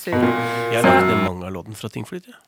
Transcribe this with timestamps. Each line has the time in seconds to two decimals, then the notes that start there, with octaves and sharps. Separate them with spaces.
0.12 B2
0.22 A#2
0.84 F#2